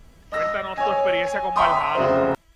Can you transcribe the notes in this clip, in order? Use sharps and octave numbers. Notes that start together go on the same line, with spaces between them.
D#5 E6 A#6
C#5 G#5
G#5
E5 G5 A#5 C6 C#6 D#6
F1 C#3 F#4 C5